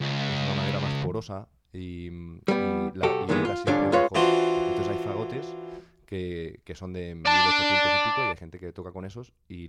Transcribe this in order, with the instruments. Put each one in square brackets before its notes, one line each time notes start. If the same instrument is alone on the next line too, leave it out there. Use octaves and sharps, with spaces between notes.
[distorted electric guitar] C#2
[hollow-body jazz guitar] G3 B3
B1 F#4 G4 A4
A#2 D#3 E3 G3 G#3 B3
F4
F2 G#2 D3 G3 C#4 D4
G#3 C#4 F4 B4 C#5
[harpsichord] E3 D4 F4 F#4 C5
[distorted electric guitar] D5 A5